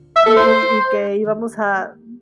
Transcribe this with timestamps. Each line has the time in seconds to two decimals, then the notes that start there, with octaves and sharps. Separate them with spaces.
0.16 E5
0.26 A4
0.36 C5